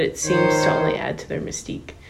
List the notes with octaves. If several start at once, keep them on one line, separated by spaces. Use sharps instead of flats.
D#3 C5 C#5